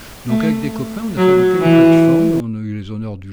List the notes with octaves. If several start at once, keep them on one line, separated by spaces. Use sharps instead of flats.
A3
F#3
E3